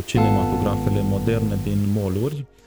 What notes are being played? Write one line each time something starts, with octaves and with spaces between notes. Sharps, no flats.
G#1 B3 F4 A4